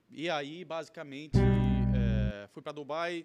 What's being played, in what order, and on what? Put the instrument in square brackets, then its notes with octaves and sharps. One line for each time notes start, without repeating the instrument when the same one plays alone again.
[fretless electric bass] B1 B2 G3